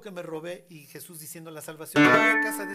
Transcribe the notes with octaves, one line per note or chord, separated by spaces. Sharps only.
D3
B2
A3